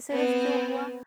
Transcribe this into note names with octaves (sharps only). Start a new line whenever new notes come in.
B3 C4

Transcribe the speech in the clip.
सिर्फ़ क्यों हुआ?